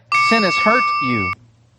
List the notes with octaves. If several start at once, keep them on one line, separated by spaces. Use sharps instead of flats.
D6 C#7